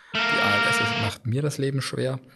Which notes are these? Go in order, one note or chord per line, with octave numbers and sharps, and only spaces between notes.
A3 A#3 A#4